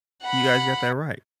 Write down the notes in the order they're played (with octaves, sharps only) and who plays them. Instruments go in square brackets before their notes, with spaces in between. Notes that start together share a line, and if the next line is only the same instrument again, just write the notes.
[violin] F#5 B5